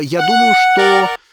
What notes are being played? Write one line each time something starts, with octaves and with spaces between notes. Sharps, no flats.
F#5
A#4 D5